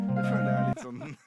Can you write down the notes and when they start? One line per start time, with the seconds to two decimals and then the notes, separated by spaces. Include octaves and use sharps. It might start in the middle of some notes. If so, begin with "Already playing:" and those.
Already playing: G3 A#3
0.08 C3
0.16 F5
0.24 D#5
0.30 G#3 F5
0.45 D#5
0.57 C4